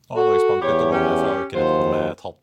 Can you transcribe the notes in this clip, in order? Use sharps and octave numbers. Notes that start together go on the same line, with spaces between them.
F#4 A4
E2 E4 G4 C#5
C#4 G4
D#2 F#3 F4 C5